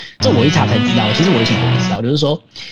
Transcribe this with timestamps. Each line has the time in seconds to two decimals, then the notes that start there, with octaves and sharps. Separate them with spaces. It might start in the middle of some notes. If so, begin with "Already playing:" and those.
0.21 G#2
0.38 F#3
0.55 G#2
0.72 B3
0.88 F#3
1.05 A3
1.21 F#3
1.38 E4
1.55 B2
1.71 F#3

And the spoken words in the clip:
这我一查才知道。其实我以前我也不知道，就是说，